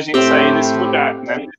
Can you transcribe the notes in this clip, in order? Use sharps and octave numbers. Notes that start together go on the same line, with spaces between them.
A2 C4 G4